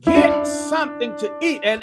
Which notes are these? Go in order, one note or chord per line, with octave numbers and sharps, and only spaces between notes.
E4
D4